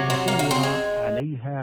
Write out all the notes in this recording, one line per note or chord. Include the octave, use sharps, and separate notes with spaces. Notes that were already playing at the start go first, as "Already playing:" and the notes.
Already playing: C3 F#3
C4
A#3
A#3
C4
G#3 C4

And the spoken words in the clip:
تصور عليها